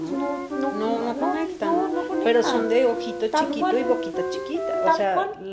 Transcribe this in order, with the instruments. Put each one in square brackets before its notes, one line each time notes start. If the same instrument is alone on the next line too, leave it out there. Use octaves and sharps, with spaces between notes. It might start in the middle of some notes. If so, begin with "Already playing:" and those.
[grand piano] C#4 [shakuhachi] F4
[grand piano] C#4
[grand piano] D4 [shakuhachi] G4
[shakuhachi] G#4
G#4
[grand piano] D#4 [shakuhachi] A4
[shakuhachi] B4
[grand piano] D#4 [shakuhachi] C5
[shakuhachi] B4
[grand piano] F4
E4
F4
C#4
D4
D#4
[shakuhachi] B4
[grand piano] F4
E4
[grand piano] F#4 [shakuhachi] C5
[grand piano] G4
[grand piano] G4 [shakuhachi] E5 F5
[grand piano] F#4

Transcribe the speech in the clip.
no- no- no, no- no- conectan. no- no conectan. Pero son de ojito Tal chiquito cual. y boquita chiquita. O Tal sea, cual.